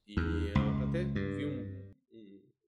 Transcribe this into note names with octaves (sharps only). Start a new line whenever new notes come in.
E2
C#2
G2